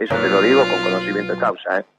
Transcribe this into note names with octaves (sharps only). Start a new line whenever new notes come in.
B1 A#2 F4 C#5 F#6